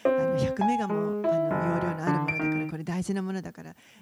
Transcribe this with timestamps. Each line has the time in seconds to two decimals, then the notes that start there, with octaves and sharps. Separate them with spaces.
0.05 C4
0.61 G#5
0.90 G#3
1.24 E4
1.51 F#1
2.07 D3
2.28 D7
2.39 D#3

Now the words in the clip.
あの100メガもあの容量のあるものだからこれ大事なものだから